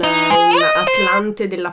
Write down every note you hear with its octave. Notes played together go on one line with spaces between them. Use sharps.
D#4
G#4
D#5
C5